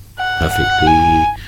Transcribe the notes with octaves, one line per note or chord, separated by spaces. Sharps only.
F#5
F#5
G#5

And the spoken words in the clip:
perfectly